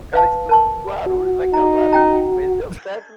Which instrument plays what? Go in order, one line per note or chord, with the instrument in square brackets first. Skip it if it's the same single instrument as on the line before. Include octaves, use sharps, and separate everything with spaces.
[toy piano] B4 F5 A5
A#4 A5 C#6
[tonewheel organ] F#4
[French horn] D#4 [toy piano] A#5
[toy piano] C#4 G5 A#5